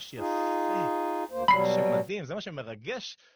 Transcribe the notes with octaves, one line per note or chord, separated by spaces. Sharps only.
D#4 F4 G#4
D2 A#3 C5
B2 F#3 G3 B5 C7